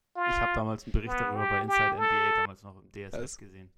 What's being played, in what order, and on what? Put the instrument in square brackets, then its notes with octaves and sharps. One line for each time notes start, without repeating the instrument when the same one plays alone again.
[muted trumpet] F4
B3
G4
G4
A4